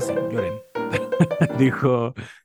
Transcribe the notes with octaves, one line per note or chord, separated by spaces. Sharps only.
A2 E3 G3 C5
D5
C5
C5
A2 G3 A#3 D4 A#4
C5
C5
D5
A2 E3 G3 A#3 D4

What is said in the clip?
sí, lloren. Dijo,